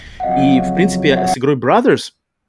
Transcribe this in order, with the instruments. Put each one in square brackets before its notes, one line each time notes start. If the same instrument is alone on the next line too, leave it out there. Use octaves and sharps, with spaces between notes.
[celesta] F#5
[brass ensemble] F2 C#3 F#3 [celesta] D#5 F5
[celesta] E5 F#5